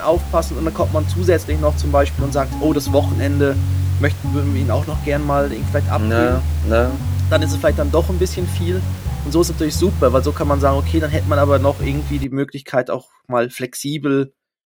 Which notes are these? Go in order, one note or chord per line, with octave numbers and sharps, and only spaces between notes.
C#2 C#3
F#3
G#3
F#2 C#3
D#2 C#3
C#2 B2 B3
C#4
F#2 C#3 C#4
F#2 C#3
F#2 C#3 C#4
A3
C#2 C#3 F#3
F#3
G#3
F#2 C#3
D#2 C#3
C#4
F#2 C#3 B3
C#4
D#2 C#3 G#3
D#3
E3
F#2 C#3 F#3
F#3
F#3
C#2 B2 E3
E2 C#3
E2 B2 D#3
E3
F#2 C#3
C#2 C#3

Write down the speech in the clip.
aufpassen und dann kommt man zusätzlich noch zum Beispiel und sagt, oh, das Wochenende möchten, würden wir ihn auch noch gern mal irgendwie vielleicht abgeben, Ja, dann ist es vielleicht dann doch ein bisschen viel. Und so ist es natürlich super, weil so kann man sagen, okay, dann hätte man aber noch irgendwie die Möglichkeit auch mal flexibel.